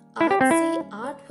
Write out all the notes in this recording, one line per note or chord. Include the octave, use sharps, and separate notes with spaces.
E4
G4
C4
E4